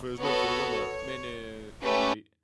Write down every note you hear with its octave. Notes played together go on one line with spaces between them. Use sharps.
B3 F#4 A4 C#5
A3 C#4 G4 B4